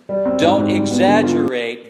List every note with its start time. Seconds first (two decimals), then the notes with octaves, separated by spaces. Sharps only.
0.09 G3
0.25 C4
0.42 G#2
0.58 G#2
0.74 G3
0.91 B3
1.07 D3
1.23 F4